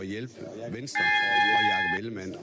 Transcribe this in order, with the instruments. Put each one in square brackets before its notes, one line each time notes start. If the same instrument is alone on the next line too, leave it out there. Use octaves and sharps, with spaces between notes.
[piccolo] G#5 [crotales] G6 A6 C7